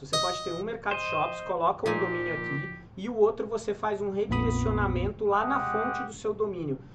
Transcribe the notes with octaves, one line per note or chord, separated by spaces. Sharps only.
D#5
C5 D#5
A#2 F3 D#4 G4 G#5
A#1 F2 A#2 B3 B5 D#6
G#3 G4 F#5 D#6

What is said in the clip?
Você pode ter um mercado shops, coloca um domínio aqui e o outro você faz um redirecionamento lá na fonte do seu domínio